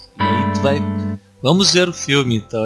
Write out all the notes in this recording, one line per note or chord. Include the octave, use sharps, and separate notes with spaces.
G2 G#3 A3 D4 B5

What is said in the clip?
E aí tu vai Vamos ver o filme, então.